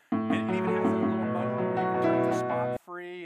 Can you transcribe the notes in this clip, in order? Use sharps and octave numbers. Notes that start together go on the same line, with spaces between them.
A2
A2
F#3
F#3 A4
A2
A2
B2
B2
F#3
F#3 F#4
B2
E4
B2
B2 F#4
B2